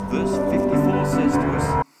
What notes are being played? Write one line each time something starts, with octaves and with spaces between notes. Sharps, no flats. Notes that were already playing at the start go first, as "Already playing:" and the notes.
Already playing: G1 G2
G3
D4
G3
D3
B4
D3
D2
E1